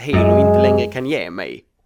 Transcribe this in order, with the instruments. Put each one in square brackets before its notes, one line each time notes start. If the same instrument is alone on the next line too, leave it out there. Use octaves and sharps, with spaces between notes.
[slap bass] F#2 [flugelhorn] G#3